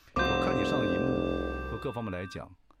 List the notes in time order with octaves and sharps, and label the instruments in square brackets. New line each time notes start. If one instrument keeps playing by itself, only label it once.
[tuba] F1 [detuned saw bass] C2 [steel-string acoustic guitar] F3 F#3 C4 [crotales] D6 G6